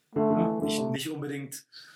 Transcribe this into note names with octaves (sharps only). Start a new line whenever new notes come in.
D3 A3
D3
E3
D3 A3
C3